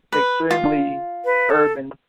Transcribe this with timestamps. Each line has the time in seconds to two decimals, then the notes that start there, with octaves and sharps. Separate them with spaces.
0.12 B4
0.51 F4
1.25 B4
1.50 A4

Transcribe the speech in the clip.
Extremely urban.